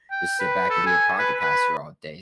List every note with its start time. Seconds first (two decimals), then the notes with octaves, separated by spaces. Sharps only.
0.11 G5
0.40 B4
0.70 A4
0.86 G#5
1.19 B4
1.39 B4